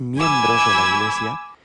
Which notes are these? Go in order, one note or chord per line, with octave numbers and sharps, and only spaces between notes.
G#5 B5 D6 E6 G#6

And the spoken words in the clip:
miembros de la Iglesia,